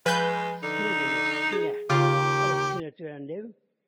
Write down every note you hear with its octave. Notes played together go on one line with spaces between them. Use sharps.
F3 G#3 B4 G6
D3 D#4
G#4
D#2 C#3 F4 G4